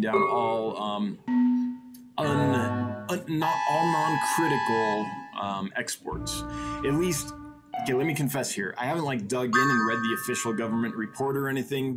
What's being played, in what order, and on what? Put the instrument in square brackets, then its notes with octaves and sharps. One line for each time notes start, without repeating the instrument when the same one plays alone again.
[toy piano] G4 A4
[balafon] B3
[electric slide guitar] G#2 A3 [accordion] B2 [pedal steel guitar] F#4 A5
[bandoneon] G#5 A5 B5
[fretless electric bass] D1 A#1 E3 [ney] D4
[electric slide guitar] A#2 F5 F#5
[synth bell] C#6 D#6 G6 A6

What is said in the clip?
down all um, un, un not all non-critical um, exports. At least okay, let me confess here. I haven't like dug in and read the official government report or anything,